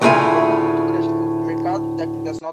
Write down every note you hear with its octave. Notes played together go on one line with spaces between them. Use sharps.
D2 A2 C#3 F4 E5 G#5